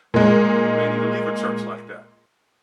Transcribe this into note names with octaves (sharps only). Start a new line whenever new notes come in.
A#2 G#3